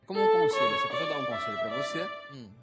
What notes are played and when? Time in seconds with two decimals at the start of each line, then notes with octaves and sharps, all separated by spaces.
0.16 A4
0.54 C#5
0.93 D5
1.32 E5
1.71 D5